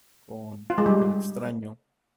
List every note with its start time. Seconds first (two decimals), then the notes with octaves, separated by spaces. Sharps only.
0.70 F4
0.78 G#3
0.86 G3